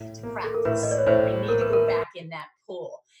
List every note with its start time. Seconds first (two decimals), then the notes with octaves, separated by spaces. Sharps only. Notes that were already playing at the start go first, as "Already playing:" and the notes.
Already playing: A2
0.23 A#3
0.44 A4
0.55 A#4
0.65 A2 B4
0.83 D#5
0.91 D5
0.98 C#5
1.07 A2 C5
1.48 A#3 A#4
1.61 B4
1.73 A#4